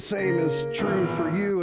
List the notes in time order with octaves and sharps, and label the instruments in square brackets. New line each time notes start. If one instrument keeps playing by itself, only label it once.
[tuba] C#3 [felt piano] A#3 A#6
[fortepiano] G#1 E2 E3 [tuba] A#2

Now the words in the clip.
same is true for you